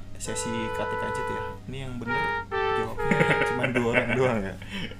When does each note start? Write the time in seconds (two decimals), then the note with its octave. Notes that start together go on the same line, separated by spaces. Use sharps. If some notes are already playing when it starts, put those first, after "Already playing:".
0.27 A4 B4
2.07 G#4 A#4
2.52 G4 A4
2.98 G#4 A#4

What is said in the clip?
sesi KTKJ tuh ya. Ini yang bener jawabnya cuma dua orang doang ya.